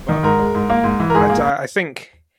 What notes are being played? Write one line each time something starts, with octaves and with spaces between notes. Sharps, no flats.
D#3
G#2 A#4
G#3
G#2
A#3
G#2
E3
A#4
G#2 G#4
A#3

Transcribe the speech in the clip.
But I, I think